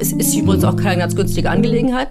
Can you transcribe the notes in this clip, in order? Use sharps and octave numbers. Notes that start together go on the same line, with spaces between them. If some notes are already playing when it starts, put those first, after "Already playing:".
Already playing: D#3 F#3 A#3 C#4
D4
C#4
D#4
F#4
A2 E3 G#3 F4
D#3 G#3 B3 A#4
A4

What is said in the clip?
Es ist übrigens Mhm. auch keine ganz günstige Angelegenheit.